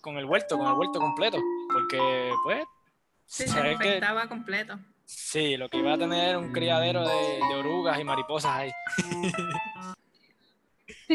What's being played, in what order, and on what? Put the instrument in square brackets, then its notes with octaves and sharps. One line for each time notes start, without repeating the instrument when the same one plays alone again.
[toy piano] D5
D4
C#6
A#5
F4
E6
B5
C6
[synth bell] D#3 A3 E6 B6 G7
[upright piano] C#4 E4
[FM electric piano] B2
D#4 C5 G#5
[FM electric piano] C#4 C#6 A#6 [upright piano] B5
[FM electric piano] D#5 [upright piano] A#5 D6
[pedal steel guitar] B5
F5
F#6
F3
E5
A5
F#3